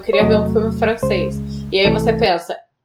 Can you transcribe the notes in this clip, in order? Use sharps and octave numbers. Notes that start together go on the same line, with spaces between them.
C#5
E2 C3 F#3 A3 D#5
C#2 C#3 G#3 C5
C2 C3 E3 A3 A4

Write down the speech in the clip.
queria ver um filme francês. E aí você pensa,